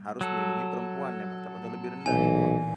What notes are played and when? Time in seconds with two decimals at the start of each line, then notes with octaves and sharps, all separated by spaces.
0.21 F#3 A4
2.06 B1 A#2 E3 G#5